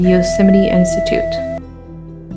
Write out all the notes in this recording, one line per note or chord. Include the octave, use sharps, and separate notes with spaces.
E5